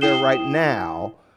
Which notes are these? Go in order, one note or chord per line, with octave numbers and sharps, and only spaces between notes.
E4 G5 D#6 C7 E7 G7